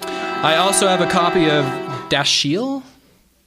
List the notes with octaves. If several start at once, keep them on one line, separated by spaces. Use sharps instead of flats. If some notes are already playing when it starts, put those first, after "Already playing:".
F#3 E4 G4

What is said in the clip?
I also have a copy of Dashiell?